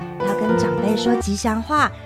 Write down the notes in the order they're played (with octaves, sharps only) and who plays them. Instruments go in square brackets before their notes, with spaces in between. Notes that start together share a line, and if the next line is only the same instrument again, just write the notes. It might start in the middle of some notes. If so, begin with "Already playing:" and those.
Already playing: [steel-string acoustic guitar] F3
[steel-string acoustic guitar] A#3 [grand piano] B4
[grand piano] B4
[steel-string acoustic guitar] F3 [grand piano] A#4
[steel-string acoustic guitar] A#3
F#4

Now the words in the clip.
要跟长辈说吉祥话，